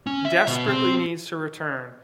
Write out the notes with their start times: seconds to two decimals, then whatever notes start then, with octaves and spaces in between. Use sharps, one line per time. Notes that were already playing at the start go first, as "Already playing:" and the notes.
0.07 C#4
0.25 E5
0.47 B2
0.67 C4